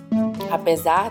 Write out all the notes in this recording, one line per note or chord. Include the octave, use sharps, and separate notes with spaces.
A3
G3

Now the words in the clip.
Apesar